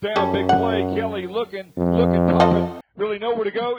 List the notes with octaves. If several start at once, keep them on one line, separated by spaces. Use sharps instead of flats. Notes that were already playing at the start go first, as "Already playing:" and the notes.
F#2 G3 C#4 A4
F#5
F2
F4 A4 D#5